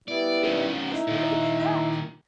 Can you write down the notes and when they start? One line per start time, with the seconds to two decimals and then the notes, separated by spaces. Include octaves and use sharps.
0.08 G3 B3 E4 D5
0.43 D#3 C#4
0.92 D#4 E4
1.07 A#2 D#3